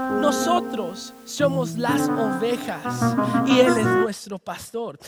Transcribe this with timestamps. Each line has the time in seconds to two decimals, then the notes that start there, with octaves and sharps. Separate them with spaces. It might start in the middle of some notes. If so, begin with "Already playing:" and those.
Already playing: C4
0.10 G#3
0.26 A#3
0.42 A#3
1.40 E3
1.88 D3 C#4
1.98 C4
2.07 B3
2.17 C4
2.85 B2 B3
3.01 A#2 A#3
3.17 C3 G#3
3.34 C3 A#3
3.50 C3 B3
3.66 B2 F4
3.83 A#2 F#4